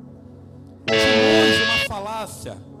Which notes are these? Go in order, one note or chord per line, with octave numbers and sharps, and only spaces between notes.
A2 C#5 E5